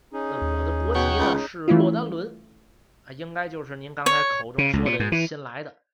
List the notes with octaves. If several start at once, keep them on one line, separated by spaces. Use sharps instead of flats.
C#4 D#4 G#4
D#2
B2 C#5 F#5 G5
C#2
E3 A3 C#4 E4 F4
C#5
C#3
C#2
A#2
G#2
E3